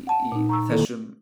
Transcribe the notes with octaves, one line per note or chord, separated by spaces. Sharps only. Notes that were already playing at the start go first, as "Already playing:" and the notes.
F#5 A5
A#2 D#4
A#5 C#6 E6
D3 D#3 A#3 E4 A4